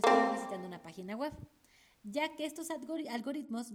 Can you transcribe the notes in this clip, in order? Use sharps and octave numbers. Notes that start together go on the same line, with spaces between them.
A#3 C4